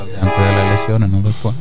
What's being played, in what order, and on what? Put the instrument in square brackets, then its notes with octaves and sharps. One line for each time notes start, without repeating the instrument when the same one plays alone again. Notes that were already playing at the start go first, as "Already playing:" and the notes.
[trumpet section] E4 G4 G#4 [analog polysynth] D5 G#5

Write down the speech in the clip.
Antes de las elecciones, no después.